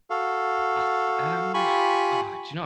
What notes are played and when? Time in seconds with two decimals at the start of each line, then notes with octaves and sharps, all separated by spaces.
0.10 F#4 A4 F5
1.54 F4 G4 G#5 B5 C#6